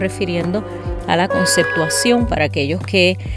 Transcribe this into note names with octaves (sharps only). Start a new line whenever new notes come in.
F3
G#4 B4 C#5 G#6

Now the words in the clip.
refiriendo a la conceptuación para aquellos que